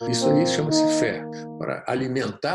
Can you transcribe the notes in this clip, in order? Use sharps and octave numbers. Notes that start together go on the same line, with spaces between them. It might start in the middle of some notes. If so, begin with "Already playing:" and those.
Already playing: A#2 A#3
C4
D#3 A#3 D#4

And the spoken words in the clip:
isso aí chama-se fé. Para alimentar